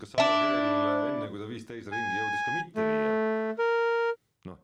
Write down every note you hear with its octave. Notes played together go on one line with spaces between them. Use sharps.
D4 E4
G#5
A3
A#4